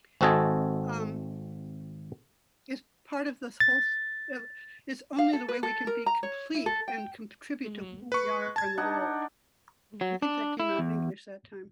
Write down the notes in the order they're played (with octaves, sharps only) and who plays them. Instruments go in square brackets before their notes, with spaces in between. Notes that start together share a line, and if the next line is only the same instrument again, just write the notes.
[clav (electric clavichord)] G#1 C4 F#4 A4 D#5 G#5
[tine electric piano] A6
[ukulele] F5
A4
B4
A4
A#4
A#5
C#5
E4
A4
G5
[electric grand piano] B4 C#6
A5 G#6
[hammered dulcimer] D4 D#4 F#5
[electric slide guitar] F#3
D4
E4
E2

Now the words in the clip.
um, is part of this whole uh, is only the way we can be complete and contribute mm-hmm. to who we are in the world. Mm-hmm. I think that came out in English that time.